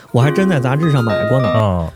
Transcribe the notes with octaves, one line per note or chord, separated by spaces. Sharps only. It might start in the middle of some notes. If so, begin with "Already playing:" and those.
C4 F4 G#4
D#6
F6
D#5 D#6
D6
B3 D#5 D#6